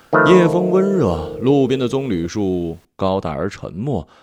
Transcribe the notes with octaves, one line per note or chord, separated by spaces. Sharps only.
D#3 F3 A3 B4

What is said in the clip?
夜风温热，路边的棕榈树高大而沉默。